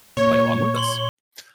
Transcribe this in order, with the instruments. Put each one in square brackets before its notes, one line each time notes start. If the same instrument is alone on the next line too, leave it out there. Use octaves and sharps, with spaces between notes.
[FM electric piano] A#2 [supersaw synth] C#5 [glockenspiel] C#6
[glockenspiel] C6 F#7 G7